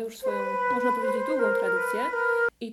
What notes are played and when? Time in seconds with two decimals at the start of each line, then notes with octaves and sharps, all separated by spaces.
0.23 C5
0.28 B4
1.02 C5
1.39 A#4
1.77 B4
2.13 A#4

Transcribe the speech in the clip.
już swoją, można powiedzieć, długą tradycję i